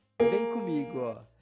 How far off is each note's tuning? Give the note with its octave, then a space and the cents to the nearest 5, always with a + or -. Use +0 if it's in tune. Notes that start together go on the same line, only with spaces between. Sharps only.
A#3 +0 G#4 +0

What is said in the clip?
Vem comigo, ó.